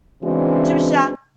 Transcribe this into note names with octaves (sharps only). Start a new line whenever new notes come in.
C#3 E3 G#3 C4 D4 F#4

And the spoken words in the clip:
是不是啊？